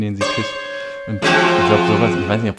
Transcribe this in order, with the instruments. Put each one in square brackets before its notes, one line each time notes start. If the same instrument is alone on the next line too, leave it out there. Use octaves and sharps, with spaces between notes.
[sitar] C5 C#5
[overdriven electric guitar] F3 [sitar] G#3 C4 F#4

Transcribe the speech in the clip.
den sie küsst. Und ich glaube, sowas, ich weiß nicht, ob